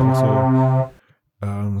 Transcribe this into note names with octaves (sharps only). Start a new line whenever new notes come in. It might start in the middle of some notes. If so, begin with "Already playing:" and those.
Already playing: C3